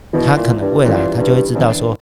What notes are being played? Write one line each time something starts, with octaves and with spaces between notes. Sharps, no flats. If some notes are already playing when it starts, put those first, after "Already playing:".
B2 E3 B3 E4
A#2
G2
A#2 E3 G3 C#4 E4
G2
F#2 E3 B3 D4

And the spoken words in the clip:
他可能未来他就会知道说。